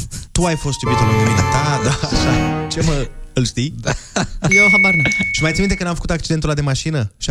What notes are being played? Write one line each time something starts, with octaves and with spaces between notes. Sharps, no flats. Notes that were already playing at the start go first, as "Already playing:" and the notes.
A#5
F#2 C3 F#3 A4 C6 D6
D#1 F#2 D#3 B3 C#4 F#4 F#5
C#7